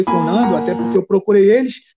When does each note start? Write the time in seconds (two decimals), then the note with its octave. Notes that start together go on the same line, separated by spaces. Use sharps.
0.07 A#3 G#5 B5
0.43 A#3 F#5 A#5
0.79 A#2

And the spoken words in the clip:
e com o Nando, até porque eu procurei eles,